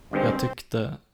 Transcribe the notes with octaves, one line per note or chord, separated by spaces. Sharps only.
G1 G2 D#3 G#3 C4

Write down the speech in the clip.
jag tyckte